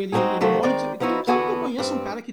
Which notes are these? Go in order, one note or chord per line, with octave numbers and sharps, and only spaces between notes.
G#3 C4 D4 D#4 F#4 G#4
C3 D#3 F3 A3 F#4
D#3 G#3 C4 D5
F3 B3 D#4 E4 F#4
E2 D3 B3 F#4 G#5
G2 C4